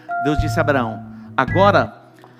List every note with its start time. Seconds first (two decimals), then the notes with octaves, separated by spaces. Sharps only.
0.09 F5 F6
0.38 A2
1.48 G#1 G#6 B6
1.65 D5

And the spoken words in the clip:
Deus disse a Abraão: Agora